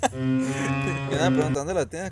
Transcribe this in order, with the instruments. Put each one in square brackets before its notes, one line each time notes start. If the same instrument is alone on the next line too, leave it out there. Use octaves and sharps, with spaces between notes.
[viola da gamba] C3
C#3
C3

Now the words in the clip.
Y una pregunta, ¿dónde la tienes?